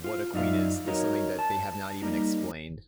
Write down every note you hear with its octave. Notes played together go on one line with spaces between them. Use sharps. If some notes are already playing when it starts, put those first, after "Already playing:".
F4 F5
F#2 D#4 D5 E5 F5
D#4 F#4 A#4 C#5 D#5
A5
G3 A#3 D#4